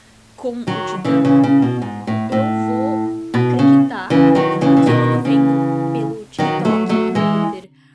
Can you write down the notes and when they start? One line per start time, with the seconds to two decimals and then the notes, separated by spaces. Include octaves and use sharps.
0.67 D#3 F#3
1.04 C#3 E3
1.25 C#3 E3
1.44 C#3
1.62 B2
1.82 G#2
2.07 A2
2.32 A2
3.34 B2
3.59 C#3
4.10 C#3 E3
4.35 D#3 F#3
4.61 C#3 E3
4.77 E3
4.86 B2 D#3
5.25 C#3 E3
6.38 D#3 F#3
6.65 F#3 A3
6.89 F#3 A3
7.15 E3 G#3